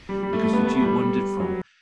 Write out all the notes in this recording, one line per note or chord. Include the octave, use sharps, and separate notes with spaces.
G3
G3
A3
A3
B3
A3
G3
F#3